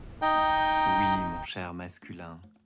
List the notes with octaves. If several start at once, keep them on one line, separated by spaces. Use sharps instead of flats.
D#4 D#5 G5